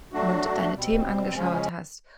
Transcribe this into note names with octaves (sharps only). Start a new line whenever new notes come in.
F#3 A3 D4 F#4
B2 G3 C4
C#3 F3 G#3 C#4